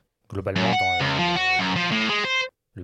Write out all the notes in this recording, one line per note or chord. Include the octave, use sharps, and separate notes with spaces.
F#2
F#5
C#2
F3
F#4
F#2
F3
A2
G#3
C5